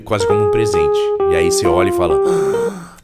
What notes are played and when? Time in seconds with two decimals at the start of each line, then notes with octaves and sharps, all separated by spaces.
0.20 A#4
0.30 G#4
0.74 G#4
1.20 G4
1.65 F4
2.10 G4
2.54 A#4